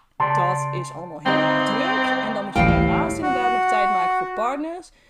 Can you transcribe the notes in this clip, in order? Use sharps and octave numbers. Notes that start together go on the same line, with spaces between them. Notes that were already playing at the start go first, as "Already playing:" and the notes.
C#3 D5 A5 C6
G1 C4 D#4
G1 C#2 A2 E3 G3 F5 G5 C7
F#4